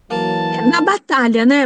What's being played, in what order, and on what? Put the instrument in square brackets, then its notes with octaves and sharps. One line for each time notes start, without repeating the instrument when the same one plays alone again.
[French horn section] E3 F#3 [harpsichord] A#3 [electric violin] A5